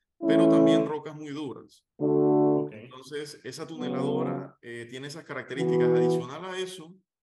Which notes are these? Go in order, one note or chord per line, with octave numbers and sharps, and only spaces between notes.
E3 A3 C#4 E4
D3 A3 D4 F#4
C#3 F#3 B3
E3 B3 F#4